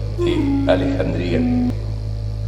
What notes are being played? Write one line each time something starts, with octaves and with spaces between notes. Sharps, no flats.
F4
D#4
C#4
B3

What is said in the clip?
de Alejandría.